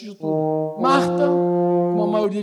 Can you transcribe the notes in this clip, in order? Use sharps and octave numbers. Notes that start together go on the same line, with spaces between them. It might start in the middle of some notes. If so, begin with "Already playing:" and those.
D#3
F3